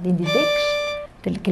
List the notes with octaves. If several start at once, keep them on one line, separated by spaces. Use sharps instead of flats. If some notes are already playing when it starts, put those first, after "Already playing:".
D5 D6